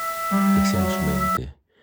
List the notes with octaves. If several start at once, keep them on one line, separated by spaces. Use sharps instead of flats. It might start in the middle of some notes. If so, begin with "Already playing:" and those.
Already playing: E5
G3
F#3
E5